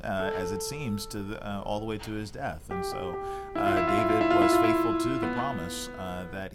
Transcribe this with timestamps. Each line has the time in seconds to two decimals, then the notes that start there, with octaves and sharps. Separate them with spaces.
0.20 A4
2.71 G4
2.92 G4
3.13 G4
3.55 E4
3.66 F4
3.77 E4
3.87 F4
3.98 E4
4.09 F4
4.21 E4
4.30 F4
4.42 E4
4.52 F4
4.64 E4
5.23 B3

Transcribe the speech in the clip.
uh, as it seems, to the, uh, all the way to his death. And so uh, David was faithful to the promise uh, that